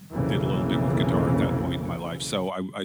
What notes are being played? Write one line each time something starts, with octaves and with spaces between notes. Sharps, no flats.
B1 F2 C#3 E3 A#3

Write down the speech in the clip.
did a little bit with guitar at that point in my life, so I, I,